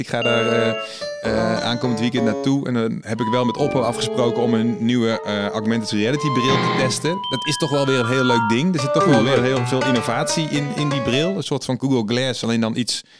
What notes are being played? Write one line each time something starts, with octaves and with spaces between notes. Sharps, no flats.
A3 C#5 E5 F7
D5
C#2
F3
D4
D3
C#3
B5
F#1 D5 G5
A3 G#4
A4 D#5 A#5
C6
B2 E3 F3 G#3 A#3
B5
G7
G#6
E6
F6
D6
F6
A#5
D4
G3
G5
G3
B2
D4
D3
D#4
B3
F4
C#4
E5